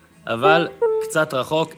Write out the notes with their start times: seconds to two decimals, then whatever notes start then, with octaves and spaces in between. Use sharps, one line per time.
0.44 G4
0.82 A#4
0.86 A4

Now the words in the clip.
אבל קצת רחוק.